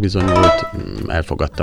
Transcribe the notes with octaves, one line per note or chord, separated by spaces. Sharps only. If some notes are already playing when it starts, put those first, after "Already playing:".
C4
D#5
E4
E5